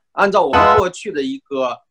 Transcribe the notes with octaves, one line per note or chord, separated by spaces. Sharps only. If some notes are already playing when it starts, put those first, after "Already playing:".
G#3 F4 B4 E5 F#5 A5 D#6 E6